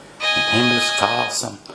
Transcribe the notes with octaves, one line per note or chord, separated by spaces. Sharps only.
D#5 G#5